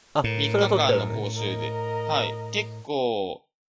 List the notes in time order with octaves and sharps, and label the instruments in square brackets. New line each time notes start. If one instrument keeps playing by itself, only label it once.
[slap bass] A2 [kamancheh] A#4
[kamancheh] A#4 D#5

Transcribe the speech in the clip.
あ、3それは日。間の講習で。はい。結構、